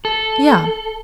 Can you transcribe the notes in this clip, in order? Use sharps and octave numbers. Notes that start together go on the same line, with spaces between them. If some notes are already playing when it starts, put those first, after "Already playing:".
A4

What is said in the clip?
ja,